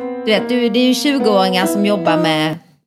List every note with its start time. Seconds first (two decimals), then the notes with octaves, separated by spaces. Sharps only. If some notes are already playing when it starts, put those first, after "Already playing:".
Already playing: B3 C4
0.37 A#3
1.20 B3
1.62 E4
2.05 D#4